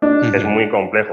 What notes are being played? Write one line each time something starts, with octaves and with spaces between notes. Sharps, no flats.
D4